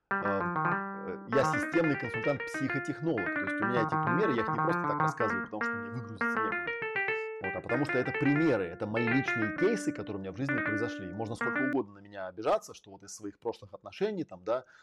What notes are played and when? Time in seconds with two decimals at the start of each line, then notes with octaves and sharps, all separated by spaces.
0.11 G3
0.25 G3
0.41 F3
0.56 D#3
0.65 F3
0.72 G3
1.33 A3
1.43 D#3
1.54 D4
1.63 D#4
1.74 F4
1.84 F4
1.94 G4
2.04 A#4
2.14 A4
2.24 A#4
2.40 A#4
2.54 D#4
2.70 F4
3.18 F4
3.26 D#4
3.36 D4
3.47 D4
3.62 G3
3.77 D#3
3.92 D#3
4.07 F3
4.23 A3
4.38 A3
4.48 D#3
4.58 D#3
4.69 F3
4.84 D3
5.00 D#3
5.20 A3
5.30 A#3
5.61 A#3
6.21 A#3
6.37 A3
6.52 F4
6.67 A#4
6.82 A4
6.96 G4
7.08 A4
7.44 G4
7.69 F4
7.74 D#4
7.89 F4
8.05 G4
8.14 A4
8.25 G4
8.36 F4
8.97 A4
9.07 F4
9.11 G4
9.28 F4
9.42 D#4
9.58 D4
10.49 D4
10.58 D#4
10.66 D4
11.41 A#3
11.56 D4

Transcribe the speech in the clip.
э, я системный консультант-психотехнолог. То есть у меня эти примеры, я их не просто так рассказываю, потому что мне выгрузиться некуда. Вот, а потому что это примеры, это мои личные кейсы, которые у меня в жизни произошли. Можно сколько угодно на меня обижаться, что вот из своих прошлых отношений, там, да,